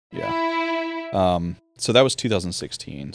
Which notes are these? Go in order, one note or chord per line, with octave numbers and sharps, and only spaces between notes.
E4